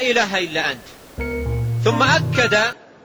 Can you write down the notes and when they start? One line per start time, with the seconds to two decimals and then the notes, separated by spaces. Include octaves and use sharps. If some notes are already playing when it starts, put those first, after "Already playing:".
1.18 C#2 B3 A#4 C#7
1.46 A#2
1.90 C4 D4 D5 C6
2.07 G2 B2 D#3 E3
2.35 F6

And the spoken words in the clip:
إله إلا أنت. ثم أكد